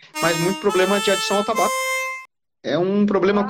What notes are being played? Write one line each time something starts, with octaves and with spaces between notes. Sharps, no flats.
D#4
A4
C5